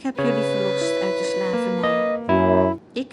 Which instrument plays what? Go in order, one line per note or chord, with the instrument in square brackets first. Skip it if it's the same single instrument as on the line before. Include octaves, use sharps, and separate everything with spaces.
[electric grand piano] C#3 [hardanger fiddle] B4 [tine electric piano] C#5
[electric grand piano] E4
A#3
[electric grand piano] A#3 [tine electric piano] D#5
[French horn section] F#2 [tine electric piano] E4